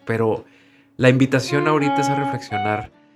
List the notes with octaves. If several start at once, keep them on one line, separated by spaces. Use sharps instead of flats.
F4
C#4
F#5